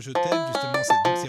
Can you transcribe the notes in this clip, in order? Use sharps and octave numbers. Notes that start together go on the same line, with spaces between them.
F3
E4
C#4
D5
A5
F3